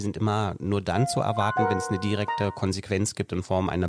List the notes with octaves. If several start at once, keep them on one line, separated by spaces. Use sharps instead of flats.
F5
C6 F#6
A#4 B4 F#5
A#5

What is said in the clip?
sind immer nur dann zu erwarten, wenn es eine direkte Konsequenz gibt in Form einer